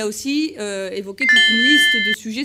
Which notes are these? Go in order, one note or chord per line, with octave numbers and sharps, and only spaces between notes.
C7
A6
G7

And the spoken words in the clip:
a aussi évoqué toute une liste de sujets